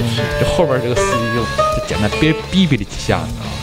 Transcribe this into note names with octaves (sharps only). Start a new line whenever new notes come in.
D3
G3
C#5
D#5
A4
A3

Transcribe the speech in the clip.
天，这后边这个司机就就简单憋逼逼了几下，你知道吗？